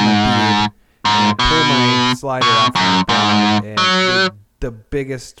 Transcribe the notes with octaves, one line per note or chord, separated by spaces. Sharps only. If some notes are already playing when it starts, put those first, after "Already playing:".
Already playing: G#2
G#2
B2
B2
F#2
G#2
F#3